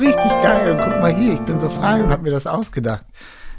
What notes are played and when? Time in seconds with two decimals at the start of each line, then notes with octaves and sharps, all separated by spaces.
0.06 F3 D5
0.18 G5
0.30 A#3 C5
0.42 D5
0.54 A3 E5
0.66 D5
0.78 C2 E5
0.91 D5
1.03 A#2
1.27 A3
1.51 F3
1.75 D2
2.00 F3 A4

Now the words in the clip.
richtig geil und guck mal hier, ich bin so frei und hab mir das ausgedacht.